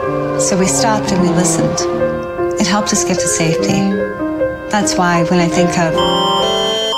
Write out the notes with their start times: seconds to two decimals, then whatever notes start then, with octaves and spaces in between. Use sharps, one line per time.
0.07 D3
0.67 C#3
1.07 C#2
1.26 E3
1.92 D#2
3.28 G#4
3.46 B4
3.69 G3
3.91 G#4
5.14 C6
5.52 D#3 F#4 C5 F5
5.93 F3 G3 C6